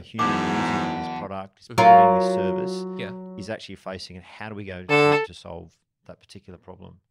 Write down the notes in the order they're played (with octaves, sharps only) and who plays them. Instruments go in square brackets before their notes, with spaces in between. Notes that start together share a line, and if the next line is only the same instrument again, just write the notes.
[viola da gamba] E2 F#3 B3 [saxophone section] G#2 [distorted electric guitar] F#5 A5 [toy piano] D6
[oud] F#3 F4 A#4
[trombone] D3 [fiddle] A4